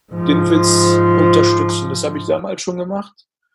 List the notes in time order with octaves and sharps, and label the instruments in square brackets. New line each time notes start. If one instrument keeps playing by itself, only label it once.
[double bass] G#2 F3